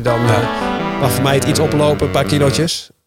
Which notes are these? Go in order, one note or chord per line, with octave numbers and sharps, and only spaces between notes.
C#4 E4
B3 D4
A3 C#4
G3 B3
E3 G3
G2 B2
G2 B2
B2
F#2 A2
A2
G2
F#2
G2
F#2 A2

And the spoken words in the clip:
Dan Ja. eh, mag voor mij het iets oplopen, een paar kilootjes.